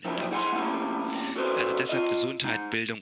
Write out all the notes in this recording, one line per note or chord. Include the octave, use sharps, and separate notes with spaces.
F3 F#3 A#3 D4 E4 G4
E4 G#4 F#5 G#5 A#5 C6
A3 A#3 C#4 E4 G4
C#4 F#4 A4 B4 C5
F4 D#5
G#3 D#4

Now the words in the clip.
hinterlassen. Also deshalb Gesundheit, Bildung